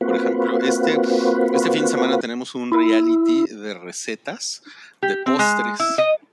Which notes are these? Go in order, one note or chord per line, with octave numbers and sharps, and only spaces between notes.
A#3 C4 F4 F#4 B4
E4
G4
C4
G#3
E4
D#5